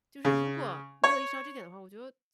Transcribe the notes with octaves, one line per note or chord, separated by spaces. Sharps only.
C#3
C#5